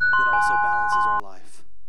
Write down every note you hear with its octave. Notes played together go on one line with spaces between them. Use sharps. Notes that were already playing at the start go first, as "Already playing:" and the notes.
Already playing: F#6
C6
G#5
G#5
F#6
C6